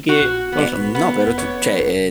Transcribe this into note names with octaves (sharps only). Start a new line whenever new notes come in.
F#4
B3
B3
C#5